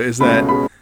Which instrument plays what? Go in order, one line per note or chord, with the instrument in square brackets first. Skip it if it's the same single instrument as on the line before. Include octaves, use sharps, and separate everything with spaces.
[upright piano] C#2 B2 A3 C#4 B5
B2 G#3 C#4 B5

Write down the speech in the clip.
Is that